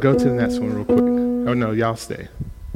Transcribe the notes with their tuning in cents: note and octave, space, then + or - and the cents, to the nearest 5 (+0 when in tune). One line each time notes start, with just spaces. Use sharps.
B3 -10
B3 -20